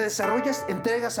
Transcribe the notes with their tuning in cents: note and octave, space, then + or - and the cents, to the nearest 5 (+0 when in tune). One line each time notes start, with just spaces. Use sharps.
D4 -20 A4 +0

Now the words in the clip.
desarrollas, entregas